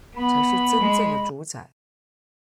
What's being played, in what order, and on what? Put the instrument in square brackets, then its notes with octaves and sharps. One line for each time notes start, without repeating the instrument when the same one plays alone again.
[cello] B3 [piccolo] B5
[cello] G#3